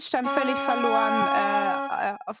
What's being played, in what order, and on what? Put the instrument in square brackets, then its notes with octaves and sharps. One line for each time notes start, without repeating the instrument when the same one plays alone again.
[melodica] C#4 [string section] G#5 [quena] C#6